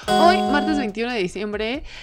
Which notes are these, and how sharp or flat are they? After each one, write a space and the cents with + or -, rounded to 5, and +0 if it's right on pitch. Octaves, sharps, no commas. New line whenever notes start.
G#3 +0 F#4 +0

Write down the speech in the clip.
hoy, martes 21 de diciembre,